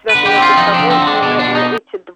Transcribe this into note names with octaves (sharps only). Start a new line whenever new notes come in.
B4
D3
G4
C4
F4
F3 D#4
D4
D3
C4
D3
D4
B2 D4
D4
B2
D#4